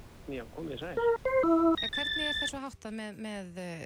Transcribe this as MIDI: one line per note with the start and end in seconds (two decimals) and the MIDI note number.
0.97 1.16 70
1.25 1.43 72
1.43 1.75 64
1.77 1.88 94
1.93 2.48 93